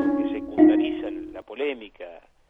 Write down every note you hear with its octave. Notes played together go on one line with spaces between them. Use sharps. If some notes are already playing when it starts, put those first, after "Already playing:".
Already playing: C#4 D4 E4
D#4 F4